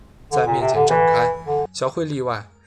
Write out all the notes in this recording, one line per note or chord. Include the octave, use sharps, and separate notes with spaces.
D3
A#2
C3
D3
E3
D3